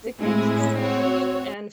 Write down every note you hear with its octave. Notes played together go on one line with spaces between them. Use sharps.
A2 G#3 C4 E4 G#4
C4 F#4 C#5